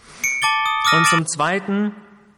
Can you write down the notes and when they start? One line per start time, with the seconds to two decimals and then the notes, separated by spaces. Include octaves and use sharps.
0.24 C#7 D7
0.42 A5 D6 A6 G7
0.66 D#6
0.85 D6 D#6 F6 A#6 D#7
1.04 D6 A6 D7 E7 F#7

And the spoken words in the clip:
Und zum Zweiten